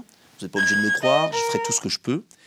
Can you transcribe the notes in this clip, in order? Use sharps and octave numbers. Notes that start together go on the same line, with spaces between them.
G#6
D#5
A#4